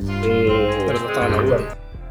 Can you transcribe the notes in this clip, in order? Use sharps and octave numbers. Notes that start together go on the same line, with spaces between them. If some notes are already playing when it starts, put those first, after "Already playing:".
Already playing: G2
F4
F4
C4
G#3
C4
G#3
G#2
F#2 C3
G2
G#3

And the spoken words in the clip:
Eh, pero no estaba la UNI.